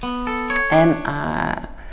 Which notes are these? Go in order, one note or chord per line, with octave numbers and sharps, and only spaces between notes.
B3
A4
C#5
D4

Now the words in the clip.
And uh,